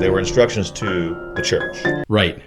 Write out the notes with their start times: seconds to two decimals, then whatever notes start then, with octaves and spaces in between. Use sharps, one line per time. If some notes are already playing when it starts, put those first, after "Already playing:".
Already playing: F2 D3 F3 G6
0.82 E6
0.87 F6
1.36 G#6
1.60 G#6
1.85 D3 F3 A6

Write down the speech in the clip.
They were instructions to the church right.